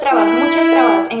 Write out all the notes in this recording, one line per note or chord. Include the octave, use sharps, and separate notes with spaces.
E4